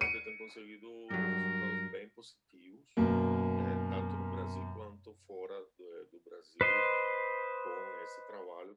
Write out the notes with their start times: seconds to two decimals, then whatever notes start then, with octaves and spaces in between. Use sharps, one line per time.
0.01 C#7 D#7
1.10 G2 F#3 A#4
2.97 F#2 B2 A#3
6.61 B4 C5 D#5 C6